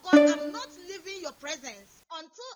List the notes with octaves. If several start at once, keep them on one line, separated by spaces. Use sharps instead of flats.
D4 D5